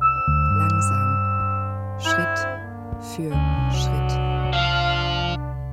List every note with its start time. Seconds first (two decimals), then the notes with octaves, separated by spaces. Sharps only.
0.03 E6
2.06 E4
3.31 C#4
3.73 F#3
4.53 F3 F5